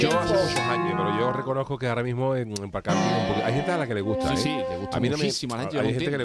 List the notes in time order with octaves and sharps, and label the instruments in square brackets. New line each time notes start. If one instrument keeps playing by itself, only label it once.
[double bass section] G#1 [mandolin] C4 [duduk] F4
[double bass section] D#3 F3 [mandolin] F#4 G#5
[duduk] G#3
[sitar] F#2 F3 [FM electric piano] E3 G3
[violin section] C4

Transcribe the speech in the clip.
Yo hace muchos años, pero yo reconozco que ahora mismo en, en para camping un poquito. Hay gente a la que le gusta. Sí, ¿eh? sí, le gusta a mí no me- muchísimo a la gente, Hay gente que le